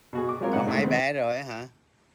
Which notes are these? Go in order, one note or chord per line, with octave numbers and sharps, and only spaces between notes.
B2 F#4 G#4
D6
F#3 G#3 C4 F4 A#4 C#5
G#2 C#3 C#4 D#4 F#5
A2 G#3 A3
D#3 B3 C4